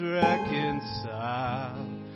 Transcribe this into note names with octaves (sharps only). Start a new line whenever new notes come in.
A3 C5 G#5